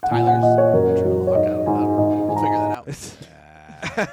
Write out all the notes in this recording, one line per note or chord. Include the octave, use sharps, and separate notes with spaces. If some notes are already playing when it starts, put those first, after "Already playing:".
F#5
A#2 G#5
F#5
A#2 D#5
C#5
F#2 A#4
F#3
C#5
G#2 D#5
G#2 G#5
G#2 D#5
G#2 G#5
A#5
G#5